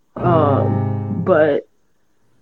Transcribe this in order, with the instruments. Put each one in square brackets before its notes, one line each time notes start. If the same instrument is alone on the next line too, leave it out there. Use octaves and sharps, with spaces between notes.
[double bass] G#2 C3